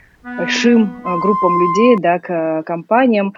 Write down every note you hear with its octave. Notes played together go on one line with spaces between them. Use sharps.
B3
C6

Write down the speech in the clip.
большим э, группам людей, да, к э, компаниям.